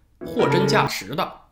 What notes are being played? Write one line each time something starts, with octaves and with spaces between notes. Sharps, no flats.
E3
C#3 A#4
A4
G#3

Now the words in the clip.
货真价实的。